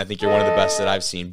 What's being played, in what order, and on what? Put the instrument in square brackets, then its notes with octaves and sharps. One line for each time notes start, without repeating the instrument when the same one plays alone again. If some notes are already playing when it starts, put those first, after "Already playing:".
[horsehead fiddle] A4 D#5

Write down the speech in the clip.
I think you're one of the best that I've seen.